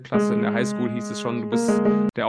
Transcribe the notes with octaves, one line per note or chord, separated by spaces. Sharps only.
G#3
A#3
G#3
G#3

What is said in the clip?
Klasse in der Highschool hieß es schon, du bist der